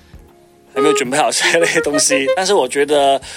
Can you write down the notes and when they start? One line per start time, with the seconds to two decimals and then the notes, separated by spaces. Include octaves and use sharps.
0.77 G#4
1.44 F4
1.60 G#4
1.77 A#4
1.94 D#5
2.11 C5
2.27 C5